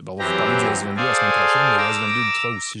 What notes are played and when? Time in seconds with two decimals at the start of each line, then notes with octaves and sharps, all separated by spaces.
0.19 F#2 E3 C4 G4 A#5
0.96 G#4 A4 C5 D5 F5 G#5
1.78 A#5 D6 E6